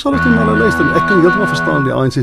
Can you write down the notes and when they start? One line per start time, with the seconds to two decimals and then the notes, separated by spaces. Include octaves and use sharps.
0.12 E2 C#6 F#6